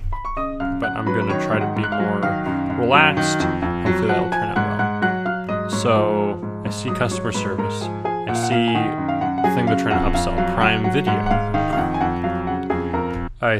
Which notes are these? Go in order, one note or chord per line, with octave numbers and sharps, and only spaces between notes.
B5
C#6
C#3 D#5 D#6
F#2 F5 F6
F#2 F#5 F#6
F#3 B4 B5
B5
D#3 C#5 C#6
G#2
F#5
G#2
F#6
F5 F6
F#3
D#3 F5 F6
F#2
F#2
F#3
D#3
F2
F2
F#3
F3 F#5 F#6
F3 G#5 G#6
G#2 F#5 F#6
G#2 F#5 F#6
F#3 F#5 F#6
F#3 F5 F6
G#2 D#5 D#6
G#2 C#5 C#6
F3
F3
G#2
G#2
F#3 D#5 D#6
F#3 C#5 C#6
G#2 B4 B5
G#2 A#4 A#5
F3 G#4 G#5
F3 G#4 G#5
A#2 F#5
F5
F#5
A#2 F5
G#5
D#3 F#5
F#2
F5
F#2 F#5
F#5
F#3 G#4 G#5
C#3 F5
F2 F#5
F2 F5
F#3 F5
F#3 F#5
F#3 F#5
G#2 F#5
F#5
G#2 F5
D#3 F5
F5
F2 F#5
G#5
F2 F#5
F#3 F5
C#3 F#5
F2 G#4 G#5
F2 A#4 A#5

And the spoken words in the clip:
But I'm going to try to be more relaxed. Hopefully that'll turn out well. So I see customer service. I see the thing they're trying to upsell, Prime Video. I